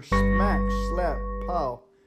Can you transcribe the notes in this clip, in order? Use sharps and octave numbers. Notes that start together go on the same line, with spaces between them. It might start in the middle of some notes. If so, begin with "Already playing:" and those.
G1 G3 B4 C#6 A#6